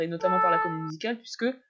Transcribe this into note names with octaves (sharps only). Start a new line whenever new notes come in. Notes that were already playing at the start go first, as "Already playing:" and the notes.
A4